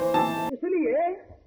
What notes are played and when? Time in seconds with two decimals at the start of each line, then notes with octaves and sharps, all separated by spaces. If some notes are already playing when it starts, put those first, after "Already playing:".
Already playing: E3 C5
0.14 E3 A5